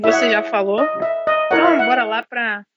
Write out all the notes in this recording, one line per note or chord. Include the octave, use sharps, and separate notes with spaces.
E4 G#4 C#5 E5
F#5
E5
D#5
E5
D#5
E4 A#4 C#5 F#5
E5
F#5